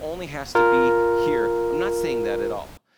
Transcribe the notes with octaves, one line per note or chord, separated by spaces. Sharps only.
F4 A#4